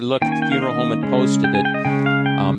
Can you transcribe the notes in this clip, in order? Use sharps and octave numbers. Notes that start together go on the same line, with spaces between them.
D#3 A#3 C#4 G5
G#5
G5
F5
D#5
C#3 G#3 C#4
G5
G#5
G5
D#5
C#3 G#3 C#4 G5
F5
G5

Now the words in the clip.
look at the funeral home and posted it, um,